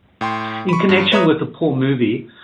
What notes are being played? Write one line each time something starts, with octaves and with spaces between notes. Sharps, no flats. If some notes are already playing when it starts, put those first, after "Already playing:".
A2 G5 C6
B5 C#6
G2
B4 C#5 E5 A#5 D#6